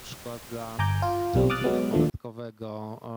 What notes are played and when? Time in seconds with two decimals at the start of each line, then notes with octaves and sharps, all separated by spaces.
0.78 G1 G#5 A#5 D6 G6
1.02 F4
1.35 B1 G3 C4
1.50 D6 D#6 F6 F#6 A6
1.64 F#3 G#3 B3
1.93 D#2 D3 F3 A3